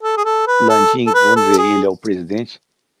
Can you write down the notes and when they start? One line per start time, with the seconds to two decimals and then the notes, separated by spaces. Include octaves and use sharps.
0.03 A4
0.17 G#4
0.25 A4
0.47 B4
0.69 A4
1.06 A4
1.14 B4
1.36 A4
1.58 G#4